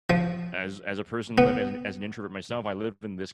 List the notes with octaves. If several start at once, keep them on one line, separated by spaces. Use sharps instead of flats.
F3
B3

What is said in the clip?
as as a person living as an, as an introvert myself i live in this